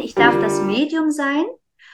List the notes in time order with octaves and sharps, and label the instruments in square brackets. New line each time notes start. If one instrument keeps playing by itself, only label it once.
[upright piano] D3 A#3 F4 A#4 [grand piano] G3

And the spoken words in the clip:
Ich darf das Medium sein